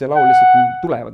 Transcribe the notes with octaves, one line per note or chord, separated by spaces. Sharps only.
F#5